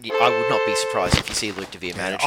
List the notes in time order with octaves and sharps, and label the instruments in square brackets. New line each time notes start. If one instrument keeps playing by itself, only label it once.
[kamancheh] A4 C5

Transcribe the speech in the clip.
I would not be surprised if you see Luke Devere managing.